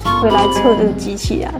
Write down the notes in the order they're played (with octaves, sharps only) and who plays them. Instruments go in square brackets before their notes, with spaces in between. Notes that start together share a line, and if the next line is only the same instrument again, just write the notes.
[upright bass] G1 C#4 [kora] F4 A4 [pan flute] C#6
[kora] C3 [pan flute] B5
[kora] G#3 D5
[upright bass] F#3 B3
C#2 F#2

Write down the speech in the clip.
回来测这个机器啊。